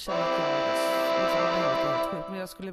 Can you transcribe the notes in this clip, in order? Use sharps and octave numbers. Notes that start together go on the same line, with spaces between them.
C4 E4 D5